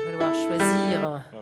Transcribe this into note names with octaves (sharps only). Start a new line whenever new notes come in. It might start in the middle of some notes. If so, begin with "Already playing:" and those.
Already playing: A4
E4
G3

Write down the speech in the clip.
falloir choisir